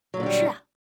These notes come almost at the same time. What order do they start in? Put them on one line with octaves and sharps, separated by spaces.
F#3 A#2 D3 D4 G3